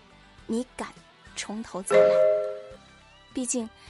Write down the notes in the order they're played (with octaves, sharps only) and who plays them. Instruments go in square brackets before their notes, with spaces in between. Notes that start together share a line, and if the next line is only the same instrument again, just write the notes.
[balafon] G#4 C5 D#5